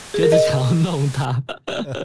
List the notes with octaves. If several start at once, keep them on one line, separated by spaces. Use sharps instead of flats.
G#4
A#4
D#5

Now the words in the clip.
就一直想要弄他。